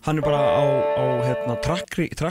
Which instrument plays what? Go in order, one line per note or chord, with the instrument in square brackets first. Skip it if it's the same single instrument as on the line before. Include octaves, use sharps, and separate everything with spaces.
[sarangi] A3 [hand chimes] D5